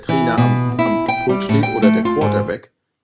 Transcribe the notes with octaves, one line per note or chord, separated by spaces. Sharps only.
E3
B2
E4
G5
G3
A2
G5
A3
F4
G#2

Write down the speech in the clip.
Trainer am, am Pult steht oder der Quarterback.